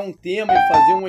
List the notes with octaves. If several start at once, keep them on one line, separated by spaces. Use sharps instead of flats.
F#5
G5
A5